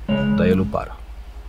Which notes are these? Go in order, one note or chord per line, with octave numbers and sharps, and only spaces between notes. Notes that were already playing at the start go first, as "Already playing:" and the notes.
C#3 G#3 C#5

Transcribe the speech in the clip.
daje Lupara.